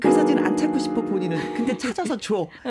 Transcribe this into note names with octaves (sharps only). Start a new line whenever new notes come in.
D#3 F#3 A#3 D4 G#4 B4